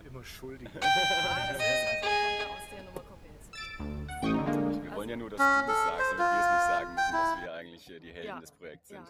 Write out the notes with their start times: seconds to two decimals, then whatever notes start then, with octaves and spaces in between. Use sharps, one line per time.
0.82 G5
1.59 D#5
2.02 G#4
3.53 E6 A6 D7
3.79 D2
4.08 F#5
4.22 A1 G5 C#6 D#6
4.34 D3 D#4
4.46 D3 G#3 A#3
5.39 C#4
5.68 A4
5.99 C5
6.19 F4
6.97 G5
7.13 E4